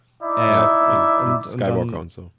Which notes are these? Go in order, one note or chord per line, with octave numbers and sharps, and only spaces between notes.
D#4 E4 D5 E5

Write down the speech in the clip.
Ja, ja. Äh, Und, und, und, Skywalker dann, und so.